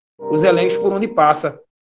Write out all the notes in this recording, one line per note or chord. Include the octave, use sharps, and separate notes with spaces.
G2 C3 A#4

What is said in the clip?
os elencos por onde passa.